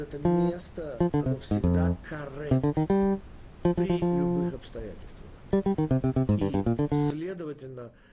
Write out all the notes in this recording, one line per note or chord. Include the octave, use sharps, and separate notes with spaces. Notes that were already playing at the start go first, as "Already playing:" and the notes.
F3
F3
D3
C3
G#2
F2
C3
D3
D#3
G3
F3
F3
F3
F3
G3
G3
D#3
C3
C3
C3
G#2
G2
G2
A#2
D3
D3